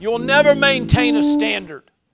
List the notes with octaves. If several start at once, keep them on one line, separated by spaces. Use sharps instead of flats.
A1
D4